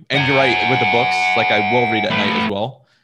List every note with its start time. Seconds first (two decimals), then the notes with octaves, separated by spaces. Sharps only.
0.15 F#5 G#5
2.10 A3 B4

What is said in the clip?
And you're right with the books. Like i will read at night as well